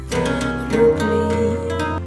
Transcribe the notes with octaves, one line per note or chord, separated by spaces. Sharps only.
E2 B2 F#3 B3
C#4
C#4
F#2 D#3 F#3
D#4
A#2 F#3
E4
D#4